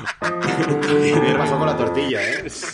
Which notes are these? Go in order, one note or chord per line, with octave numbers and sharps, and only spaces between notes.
F3 D#5
C2
D3
D3
D#2
D#2
F2
F2